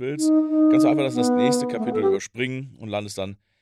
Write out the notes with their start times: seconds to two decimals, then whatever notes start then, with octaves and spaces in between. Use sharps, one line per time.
0.16 D#4
0.48 D#4
1.13 B3
1.77 A3
1.85 B3
1.93 A4
2.01 G4